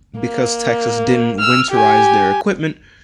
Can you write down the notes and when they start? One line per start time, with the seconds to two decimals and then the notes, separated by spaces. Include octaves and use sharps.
0.19 A#3
1.39 E6 F6
1.71 G4 G#5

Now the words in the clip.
because Texas didn't winterize their equipment.